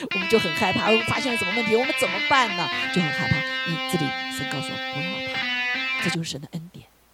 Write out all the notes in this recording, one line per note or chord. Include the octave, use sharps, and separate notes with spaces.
F4
E4
F4
E4
D4
E4
D4
C4
E4
D4
E4
F4
B3
C4
C4
B3
C4
A3